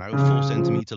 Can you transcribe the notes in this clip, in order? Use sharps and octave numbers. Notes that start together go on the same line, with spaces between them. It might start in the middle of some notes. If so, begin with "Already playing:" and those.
C#3
F3